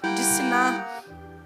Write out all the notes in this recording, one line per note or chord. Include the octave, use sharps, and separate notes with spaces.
G3 A#3 E4 F#5 G5 A#5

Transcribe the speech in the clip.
de Siná,